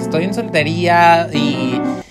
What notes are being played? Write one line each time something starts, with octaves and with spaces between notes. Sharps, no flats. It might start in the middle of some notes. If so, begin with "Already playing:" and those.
Already playing: A#2 F#3 A3 C4
A2 F#3
A#2 F#3 A#3 D4
D4
C4 D#4
D4 F#4
C4